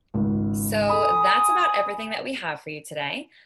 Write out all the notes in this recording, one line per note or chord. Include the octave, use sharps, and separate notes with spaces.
G#1 C#2
A4 G#5 B5 D#6